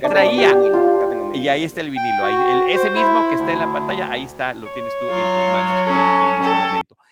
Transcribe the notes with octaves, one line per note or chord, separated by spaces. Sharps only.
D4
G4
F4
G5
F#4
C5
E4
D2
C#5
F#3 F4
C#4 A4
A4 G5